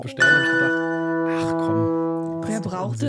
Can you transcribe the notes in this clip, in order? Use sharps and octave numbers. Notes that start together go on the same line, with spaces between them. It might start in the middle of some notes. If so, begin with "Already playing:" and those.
E3 F#6 A6